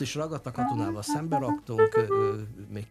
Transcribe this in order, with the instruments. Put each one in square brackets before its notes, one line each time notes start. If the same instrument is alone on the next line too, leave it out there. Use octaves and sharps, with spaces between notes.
[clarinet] B3
C#4
D4
E4
D4
C#4
D4
A4
A4
G4